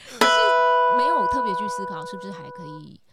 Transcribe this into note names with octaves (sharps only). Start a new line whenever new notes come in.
B4 E5